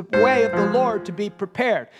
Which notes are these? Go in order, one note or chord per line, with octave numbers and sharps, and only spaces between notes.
G#2 C5
F3 G#3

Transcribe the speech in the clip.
way of the Lord to be prepared.